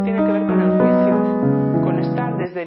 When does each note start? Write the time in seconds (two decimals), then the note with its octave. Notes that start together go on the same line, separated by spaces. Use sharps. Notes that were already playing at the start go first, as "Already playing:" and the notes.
Already playing: G3
0.18 D#4
0.49 F#3
0.80 B3
1.12 G#3
1.42 C#3
1.74 E3